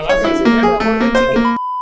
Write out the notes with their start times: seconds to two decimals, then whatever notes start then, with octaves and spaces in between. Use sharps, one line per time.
0.09 C#5
0.24 E4
0.45 A#3
0.63 G#4
0.80 A3
1.00 A#3
1.15 C5
1.36 A#3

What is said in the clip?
Golden, sí que